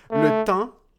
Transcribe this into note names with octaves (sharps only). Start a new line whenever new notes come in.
A3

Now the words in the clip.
Le temps,